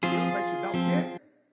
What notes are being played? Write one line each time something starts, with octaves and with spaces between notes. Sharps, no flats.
F3 C4 F4 G#4
F3 C4